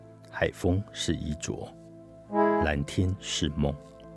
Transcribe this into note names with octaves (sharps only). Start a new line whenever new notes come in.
G#3 E4 G#4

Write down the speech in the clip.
海风是衣着，蓝天是梦，